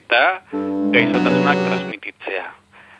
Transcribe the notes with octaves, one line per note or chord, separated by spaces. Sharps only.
G2 A4
G#3
C3 E4
F#3 B3
C3 C#4 G#4 B4
G4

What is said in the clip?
eta gaizotasunak transmititzea.